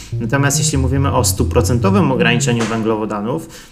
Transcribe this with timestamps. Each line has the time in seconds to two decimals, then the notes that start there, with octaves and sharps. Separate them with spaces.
0.12 A#2
0.33 B2
0.54 D#3
0.75 E2
0.97 F#2
1.18 F#2
1.39 E2
1.54 E2
1.60 F#2
1.81 G#2
2.16 F#3
2.23 E3
2.30 D#3
2.37 C#3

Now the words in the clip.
natomiast jeśli mówimy o stuprocentowym ograniczeniu węglowodanów,